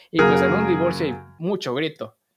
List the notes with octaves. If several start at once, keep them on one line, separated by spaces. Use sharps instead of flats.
F#2 C#3 F#3 A#3 G#4 A#4